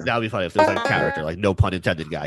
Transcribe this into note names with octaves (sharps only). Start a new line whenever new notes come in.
D#4
E4
A#3
C#4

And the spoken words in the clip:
That would be funny if there was like a character, like no pun intended guy.